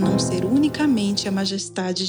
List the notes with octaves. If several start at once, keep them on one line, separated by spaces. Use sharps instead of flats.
E2 B2 G#3 C4 E4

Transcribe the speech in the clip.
não ser unicamente a majestade